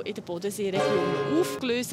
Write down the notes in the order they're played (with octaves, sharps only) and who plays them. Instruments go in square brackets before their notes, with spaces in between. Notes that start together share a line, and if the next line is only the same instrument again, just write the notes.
[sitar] C#3 C5 [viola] G#4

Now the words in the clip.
in der Bodenseeregion aufgelöst.